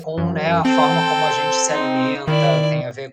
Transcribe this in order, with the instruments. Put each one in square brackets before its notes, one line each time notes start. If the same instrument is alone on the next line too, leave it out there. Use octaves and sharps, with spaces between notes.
[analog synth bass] F#2
[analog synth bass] C4 [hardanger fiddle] A4 G5
[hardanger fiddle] D#4
[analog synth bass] D#3 [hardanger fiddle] E4 D5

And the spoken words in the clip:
com né, a forma como a gente se alimenta, tem a ver